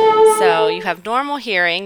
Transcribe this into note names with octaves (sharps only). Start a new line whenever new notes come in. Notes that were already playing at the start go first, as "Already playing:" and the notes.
Already playing: A4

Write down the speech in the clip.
So you have normal hearing.